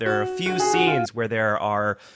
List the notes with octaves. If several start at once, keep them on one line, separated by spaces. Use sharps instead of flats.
F#4
F#4
G#4
F#4
F4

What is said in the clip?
there are a few scenes where there are